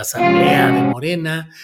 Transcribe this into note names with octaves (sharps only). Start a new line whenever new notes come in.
C3 F3 G#3 C#4 F4
F#4